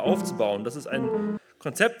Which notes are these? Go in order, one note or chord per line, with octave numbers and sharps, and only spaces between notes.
F3 G3
A#3
A3
G#3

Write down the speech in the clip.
aufzubauen. Das ist ein Konzept,